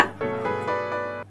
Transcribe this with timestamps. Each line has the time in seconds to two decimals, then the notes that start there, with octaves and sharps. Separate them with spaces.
0.21 B2 F#3 A3 A4 C#5
0.45 G#4 B4
0.68 B4 D5
0.92 B4 D5